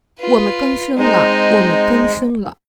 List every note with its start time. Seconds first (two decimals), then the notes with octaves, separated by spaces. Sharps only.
0.19 F4 B4
0.98 G#3 C4 D#4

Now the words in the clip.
我们更生了，我们更生了。